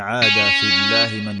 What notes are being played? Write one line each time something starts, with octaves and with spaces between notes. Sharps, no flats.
C#4